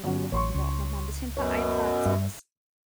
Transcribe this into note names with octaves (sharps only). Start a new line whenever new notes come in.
G1 F#3 C#4
A1 C#5 C6 C#6
C#2
F#2 B2 C#5
G2 E5